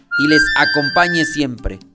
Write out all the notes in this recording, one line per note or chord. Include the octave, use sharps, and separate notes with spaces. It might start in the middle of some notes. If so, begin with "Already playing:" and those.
F6
G6
A6
G6
G6
A6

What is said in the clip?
y les acompañe siempre.